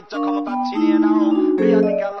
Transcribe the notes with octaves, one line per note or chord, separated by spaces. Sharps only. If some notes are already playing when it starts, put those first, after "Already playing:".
D4 A#4 F5 C#6
B3 G5 B5
A3 D#4 E4
D4 D#4 F#4
F#3 A#3 C#4 G#4 A4 C5
D5 D#5